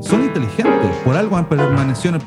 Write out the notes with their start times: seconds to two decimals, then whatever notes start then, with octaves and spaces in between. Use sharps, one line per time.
0.09 E3 A3
0.64 G3 A#3 C4 C#4 G#4 A4
1.58 F4 B4
1.73 D2